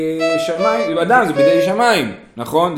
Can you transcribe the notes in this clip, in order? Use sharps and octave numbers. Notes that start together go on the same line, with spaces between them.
E5
D5
C#5